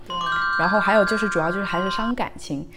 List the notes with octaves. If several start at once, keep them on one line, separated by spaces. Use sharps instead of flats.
C6
D6
G6
F6
G6
G6
G#6
F6
D#6
F6
G#6
C6
C6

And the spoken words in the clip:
对。然后还有就是，主要就是还是伤感情。